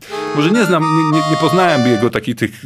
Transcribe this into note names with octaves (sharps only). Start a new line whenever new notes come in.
D#3 A3 G#4
D4 F6
A#5 D6 D#6
D#5 F5 C#6
F#4 D5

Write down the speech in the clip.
Może nie znam, nie, nie, poznałem jego takiej, tych,